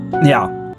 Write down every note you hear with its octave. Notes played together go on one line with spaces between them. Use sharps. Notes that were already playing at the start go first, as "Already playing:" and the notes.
Already playing: B2 F#3 A#3 C#4
F#4 F#5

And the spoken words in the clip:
Ja.